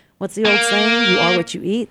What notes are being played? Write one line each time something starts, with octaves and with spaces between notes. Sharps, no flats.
A#3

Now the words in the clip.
What's the old saying? You are what you eat.